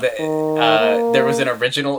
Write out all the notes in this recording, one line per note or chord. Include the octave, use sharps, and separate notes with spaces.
D#3
A#3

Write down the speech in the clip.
the, uh, there was an original